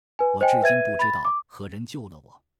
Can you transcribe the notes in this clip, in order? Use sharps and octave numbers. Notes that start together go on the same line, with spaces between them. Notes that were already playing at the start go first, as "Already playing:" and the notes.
B4 G#5
C5 D#5 G5 G#5
B4 E5 G#6 D#7
B5 A6
D6